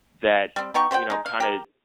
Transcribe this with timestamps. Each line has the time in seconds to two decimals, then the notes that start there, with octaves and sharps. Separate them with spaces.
0.56 G3 C4
0.74 B3 D#4 G4 C#6
0.91 G4 C5 F#5 G5
1.10 G#3 D#4
1.26 F5
1.40 G4 A#4